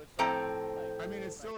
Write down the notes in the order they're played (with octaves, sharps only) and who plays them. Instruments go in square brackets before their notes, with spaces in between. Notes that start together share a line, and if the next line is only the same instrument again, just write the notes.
[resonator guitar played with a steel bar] A2 F3 C4 A4 A#5